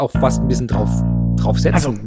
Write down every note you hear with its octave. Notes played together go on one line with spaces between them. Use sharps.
A1
A#1